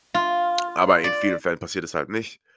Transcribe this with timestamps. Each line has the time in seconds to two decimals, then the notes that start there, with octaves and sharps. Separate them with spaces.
0.14 F4
1.04 D5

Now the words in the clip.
Aber in vielen Fällen passiert es halt nicht.